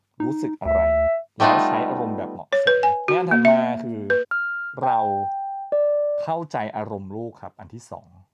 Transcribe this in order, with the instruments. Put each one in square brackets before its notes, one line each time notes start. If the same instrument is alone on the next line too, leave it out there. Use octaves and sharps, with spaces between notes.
[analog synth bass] D#4
[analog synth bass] D2 [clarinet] E5
[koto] G3 A3 B3 D#4 F4
[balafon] C#5
B4
G#5
F#4
A#3
E5
B4
[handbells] F6
G5
D5